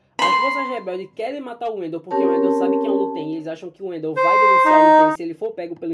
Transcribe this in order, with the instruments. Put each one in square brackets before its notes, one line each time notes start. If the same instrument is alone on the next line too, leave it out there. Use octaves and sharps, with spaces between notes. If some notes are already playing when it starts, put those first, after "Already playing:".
[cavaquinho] B5 C6
[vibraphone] C4 C#4 G4 A#4 C#5 A5
[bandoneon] C5
D#4